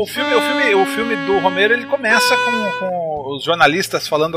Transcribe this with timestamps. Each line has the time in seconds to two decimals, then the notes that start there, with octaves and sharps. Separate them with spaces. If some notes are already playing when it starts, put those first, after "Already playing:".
0.17 D4
0.75 C#4
2.10 B4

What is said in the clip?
O filme, o, filme, o filme do Romero ele começa com, com os jornalistas falando